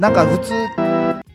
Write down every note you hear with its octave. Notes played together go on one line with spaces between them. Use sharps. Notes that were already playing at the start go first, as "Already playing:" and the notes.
E2 A2 A#3 C4 C5
A#5
E3 G3 B3 E4 E5